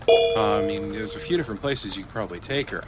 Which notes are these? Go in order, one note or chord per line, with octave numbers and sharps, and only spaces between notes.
A#4 E5